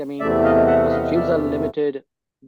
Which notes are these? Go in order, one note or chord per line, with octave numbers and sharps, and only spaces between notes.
E2 C3 E3 A3 D5 E5
D#5 F5
E5 F#5
D#5 F5
D5 E5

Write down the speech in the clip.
I mean, fossil fuels are limited,